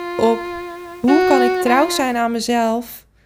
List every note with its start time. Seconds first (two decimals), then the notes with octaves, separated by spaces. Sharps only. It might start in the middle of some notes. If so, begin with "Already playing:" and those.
Already playing: F4
1.08 F#4
1.66 F4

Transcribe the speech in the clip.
op hoe kan ik trouw zijn aan mezelf